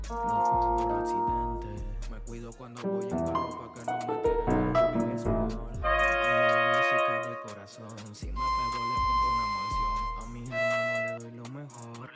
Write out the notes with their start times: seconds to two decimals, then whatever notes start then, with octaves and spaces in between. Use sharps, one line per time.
0.10 A#3
0.35 F3
0.89 D#4
2.84 G3
3.11 E2
3.35 C6
3.88 F#5
4.09 A4
4.24 A#4
4.47 B1
4.75 E5
4.95 A#2
5.25 A1
5.83 F4 C#5 D#5
8.38 C6
10.52 E5